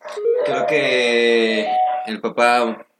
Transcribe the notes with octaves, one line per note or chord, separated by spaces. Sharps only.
G#4
A#4
B4
D5
F5
D#5
D5
D#5
F#5